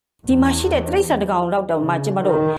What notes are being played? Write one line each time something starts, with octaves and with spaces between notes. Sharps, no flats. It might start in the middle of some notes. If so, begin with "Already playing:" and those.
E2
C#3
D#3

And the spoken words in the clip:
ဒီမှာရှိတဲ့တိရစ္ဆာန်တကောင်တော့တော့မှကျမတို့